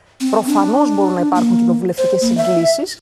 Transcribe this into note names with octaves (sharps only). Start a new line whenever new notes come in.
C4
D4
A#3
C5
A#3
E5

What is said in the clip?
Προφανώς μπορούν να υπάρχουν κοινοβουλευτικές συγκλήσεις.